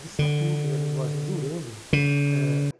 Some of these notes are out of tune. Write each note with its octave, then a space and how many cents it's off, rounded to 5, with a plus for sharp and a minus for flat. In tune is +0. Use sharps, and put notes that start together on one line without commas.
D3 +5
D3 -45